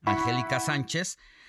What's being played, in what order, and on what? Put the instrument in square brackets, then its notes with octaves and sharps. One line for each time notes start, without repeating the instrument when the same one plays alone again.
[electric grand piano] E4 F#5 B5 C#6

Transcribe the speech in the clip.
Angélica Sánchez,